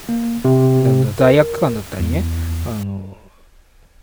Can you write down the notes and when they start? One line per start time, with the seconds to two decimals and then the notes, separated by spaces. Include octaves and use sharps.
0.09 A#3
0.45 C3
1.19 A#4
1.99 E2